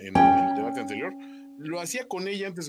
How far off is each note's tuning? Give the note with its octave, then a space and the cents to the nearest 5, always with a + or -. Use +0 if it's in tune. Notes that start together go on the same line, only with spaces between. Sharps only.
C#4 +0 G5 +15